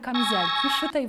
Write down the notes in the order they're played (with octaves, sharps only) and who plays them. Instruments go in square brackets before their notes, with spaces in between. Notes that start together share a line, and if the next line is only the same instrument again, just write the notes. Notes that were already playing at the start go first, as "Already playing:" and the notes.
[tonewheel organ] G#5 C#6 E6 G#6 A#6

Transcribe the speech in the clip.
kamizelki, szytej